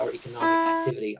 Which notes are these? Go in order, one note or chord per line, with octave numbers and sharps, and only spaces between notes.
E4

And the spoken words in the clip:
our economic activity.